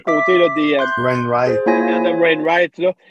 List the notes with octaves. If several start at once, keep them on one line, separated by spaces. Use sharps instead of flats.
E5 D6 B6
C6 F#6 G6
G#4 C5
A#3 E4 F4 C#5 G#5 A#6
F4